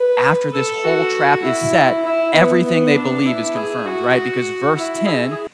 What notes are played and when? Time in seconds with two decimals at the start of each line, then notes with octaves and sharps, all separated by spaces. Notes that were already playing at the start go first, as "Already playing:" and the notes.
Already playing: B4
0.54 A4
0.84 F#4
1.44 E4
2.05 E4
2.35 B3
2.65 B3
2.95 D4
3.26 E4
3.55 G#4
3.85 F#4
4.76 E4
5.06 G#4